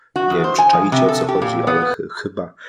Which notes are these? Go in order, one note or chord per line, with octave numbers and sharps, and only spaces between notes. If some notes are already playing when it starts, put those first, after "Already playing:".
F#4
E2
C5
G#5
F3
C3
A4
G4
A#2
B3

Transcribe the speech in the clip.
Nie wiem, czy czaicie o co chodzi, ale ch chyba